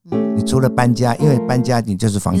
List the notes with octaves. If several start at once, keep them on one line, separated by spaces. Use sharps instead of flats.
A3 C#4 G4
F3 A3 A#4